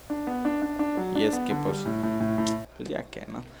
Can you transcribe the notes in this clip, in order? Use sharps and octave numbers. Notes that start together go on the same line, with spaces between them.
D4
B3
D4
D4
D4
F#3
D4
B3
D3
G3
A2
A2
A2
A2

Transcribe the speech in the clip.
Y es que pues, pues ya que, ¿no?